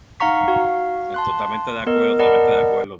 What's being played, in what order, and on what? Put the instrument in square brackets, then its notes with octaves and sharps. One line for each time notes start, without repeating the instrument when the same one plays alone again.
[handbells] D#4 F5 F#5 A#5 C#6 B6
F#4 F5
A5 C6 F#6
B3 A#4 D#5
A#4 D5 D#5 F#5 A5 B5